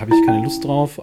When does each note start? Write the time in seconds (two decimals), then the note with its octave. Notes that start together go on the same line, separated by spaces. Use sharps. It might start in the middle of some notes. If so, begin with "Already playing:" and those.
0.11 E4
0.28 C#4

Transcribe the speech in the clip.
habe ich keine Lust drauf.